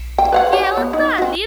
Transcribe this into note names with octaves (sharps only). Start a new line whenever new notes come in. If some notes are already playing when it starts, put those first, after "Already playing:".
G5
B4 F5 F#5
G4 C#5
B3
D#4
C4 F#4